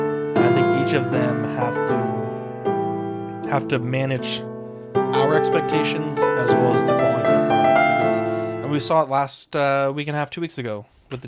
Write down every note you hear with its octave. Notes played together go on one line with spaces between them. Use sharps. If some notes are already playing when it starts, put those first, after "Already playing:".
Already playing: D3 A3 A4
A2 E3 G3 F4
F4
D3 A3
B4
A4
B2 A3 G4
A2 E3 G3 G4
A2 E3 A3
B2 A3
C3 G3 G4
A4
G4
G4
D3 A3 A4
A4
B4
C3 E3 A3 G4
G4
D5
E5
D3 F3 A3 E5
G5
E5
F5
A2 F3 A3 E5